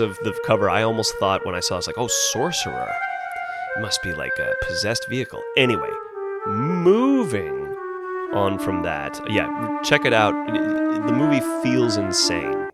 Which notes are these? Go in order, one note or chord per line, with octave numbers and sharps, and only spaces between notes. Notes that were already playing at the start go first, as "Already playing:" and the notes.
Already playing: A#4
C#5
G#5
G5
F#5
F5
G5
F#5
F#5
F5
F#5
C5
A#4
A#4
A4
G#4
G4
A4
G#4
G#4
G4
F#4
F#4
E4
D4
D4
D#4
D#4
D4
E4
E4
D#4
F4
E4
F4
D4
G4